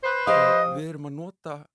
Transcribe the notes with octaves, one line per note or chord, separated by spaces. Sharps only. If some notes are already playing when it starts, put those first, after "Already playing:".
B4 C5
F3 G4 D#5 F5 D#6